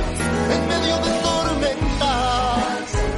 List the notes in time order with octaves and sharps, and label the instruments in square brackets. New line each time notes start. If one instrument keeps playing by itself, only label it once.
[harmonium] F#2 G4 C#5 [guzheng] E3 [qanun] A#3